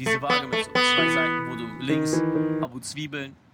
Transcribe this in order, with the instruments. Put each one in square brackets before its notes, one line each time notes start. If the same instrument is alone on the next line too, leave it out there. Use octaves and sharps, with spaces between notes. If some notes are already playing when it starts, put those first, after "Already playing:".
[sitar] A3
B3
A3
B3
[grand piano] E3
D#3
E3
D#3